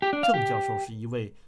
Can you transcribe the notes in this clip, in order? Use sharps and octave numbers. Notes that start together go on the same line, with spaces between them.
G4
D4
F5
G4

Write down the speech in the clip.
郑教授是一位